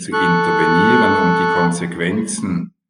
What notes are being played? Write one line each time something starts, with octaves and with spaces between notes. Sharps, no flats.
A4 C#6 F#6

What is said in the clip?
zu intervenieren, um die Konsequenzen